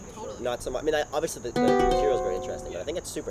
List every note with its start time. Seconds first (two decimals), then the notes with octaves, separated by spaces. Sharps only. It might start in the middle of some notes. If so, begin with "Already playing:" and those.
1.56 B3
1.68 G4
1.79 F#4
1.91 C5